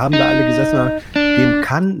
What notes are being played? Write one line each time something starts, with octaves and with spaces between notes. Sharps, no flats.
D#4
D4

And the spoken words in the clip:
haben da alle gesessen, dem kann